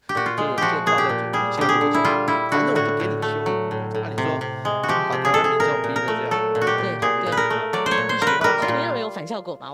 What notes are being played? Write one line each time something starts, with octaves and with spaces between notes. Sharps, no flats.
G4
A#2 F#4
F4
G#3
F3 F#4 G4
A#2 G#4
G4
A#2
G3 G#4
D3 G4
G#4
D3
E4
G3 F4
G3 E4
D3 F#4
A2 F#4
A2
A3
F#3
A2
A2
C3
C3
G#3
F#4
F3 G4
C3
G#4
C3 A4
G#4
A#2 A#4
A#2
A#4
A3
F#3 A4
A#2
F#4
G4
A#2
A#2 G#4
A#2
B4
A#4
A3
F#3 D5
C5
C#5
A#2
C5
A#2 A#4
B4
G3 A#4 B4
F4
A#2